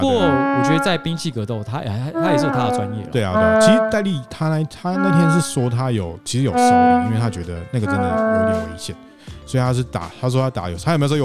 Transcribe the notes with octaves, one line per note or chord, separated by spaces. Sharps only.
C#4
E4
D4
C#4
B3
A3
C#4
B3
C#4
B3
A3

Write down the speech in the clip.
不过我觉得在兵器格斗，他他他也是有他的专业了。对啊对啊。其实戴笠他那他那天是说他有其实有收礼，因为他觉得那个真的有点危险。所以他是打，他说他打有，他有没有说有？